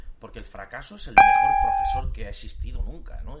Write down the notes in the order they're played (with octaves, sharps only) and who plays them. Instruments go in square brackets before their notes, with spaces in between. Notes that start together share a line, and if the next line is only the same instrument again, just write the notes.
[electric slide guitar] G5 G#5